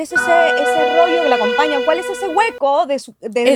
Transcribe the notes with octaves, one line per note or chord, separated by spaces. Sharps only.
B3 F#4 A#4 B4 F#6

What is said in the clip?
es ese, ese rollo que la acompaña, cuál es ese hueco de, su- de El-